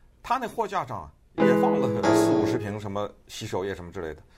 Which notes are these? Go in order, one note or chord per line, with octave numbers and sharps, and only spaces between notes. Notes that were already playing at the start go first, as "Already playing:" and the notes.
E3 G#3 B4
A#1 A2 G#4 A#4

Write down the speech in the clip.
他那货架上也放了四五十瓶什么洗手液什么之类的。